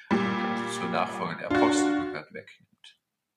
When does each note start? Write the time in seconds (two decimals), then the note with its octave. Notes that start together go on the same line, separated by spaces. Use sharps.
0.11 A#2 G3
1.50 D4 F4 F#4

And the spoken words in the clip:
und also zur Nachfolge der Apostel gehört, wegnimmt.